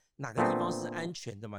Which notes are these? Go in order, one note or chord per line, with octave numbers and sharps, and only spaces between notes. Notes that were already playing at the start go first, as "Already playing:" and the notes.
A#2 D3 A3 B3 C4